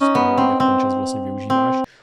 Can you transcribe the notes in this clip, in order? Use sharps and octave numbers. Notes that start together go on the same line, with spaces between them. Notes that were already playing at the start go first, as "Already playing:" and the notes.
Already playing: C#4 D#4
B3
C4
C4
C4